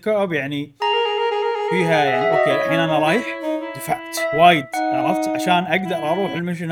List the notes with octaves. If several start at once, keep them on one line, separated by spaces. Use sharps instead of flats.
G#4 A#5
A#4
G#4
A#4
G#4
A#4
G#4
A#4
G#4
G#4 F#5
E5
G#4
E5
F#4 D#5
E4 C#5
C#4
D#4
E4
E4
D#4
E4
E5
D#4 F#5
E4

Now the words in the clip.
co-op يعني فيها يعني أوكي الحين أنا رايح دفعت وايد عرفت؟ عشان أقدر أروح ال mission